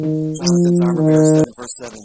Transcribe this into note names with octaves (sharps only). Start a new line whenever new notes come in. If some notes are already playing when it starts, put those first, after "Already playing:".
Already playing: D#3
F3
D#3